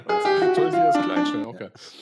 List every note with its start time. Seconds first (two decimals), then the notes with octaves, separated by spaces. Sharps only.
0.09 G#4
0.25 G4
0.42 F#4
0.57 F#4
0.73 F4
0.95 D4
1.16 D4